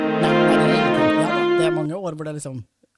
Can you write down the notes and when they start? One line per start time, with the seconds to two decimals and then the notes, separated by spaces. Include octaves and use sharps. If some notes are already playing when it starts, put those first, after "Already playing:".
Already playing: D#3 A3 C4
0.22 F4
0.68 F4
0.97 D#4
1.27 F4